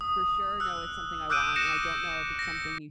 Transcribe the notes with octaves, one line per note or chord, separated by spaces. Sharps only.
D#6
E6 F#6
D6 E6 F#6 G6 D7 D#7
A#6 C#7 E7
A#6 C#7